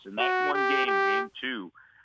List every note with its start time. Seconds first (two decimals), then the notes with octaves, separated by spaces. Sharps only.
0.20 F#4
0.53 G4
0.87 G4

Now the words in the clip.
And that one game, game two,